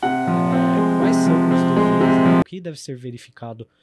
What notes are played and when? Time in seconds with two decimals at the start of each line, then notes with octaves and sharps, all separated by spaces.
0.02 C3 F#5
0.28 F3
0.52 C4
0.77 G#3
1.02 C3
1.26 F3
1.51 C4
1.76 G#3
2.01 C3
2.25 F3